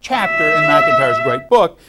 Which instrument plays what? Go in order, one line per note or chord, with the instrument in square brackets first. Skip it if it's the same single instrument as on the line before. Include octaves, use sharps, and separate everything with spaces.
[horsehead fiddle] E5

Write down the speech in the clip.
chapter in MacIntyre's great book